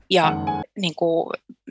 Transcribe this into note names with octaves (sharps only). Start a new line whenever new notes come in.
F#1 F2 D#3 G#3 F#5
G#5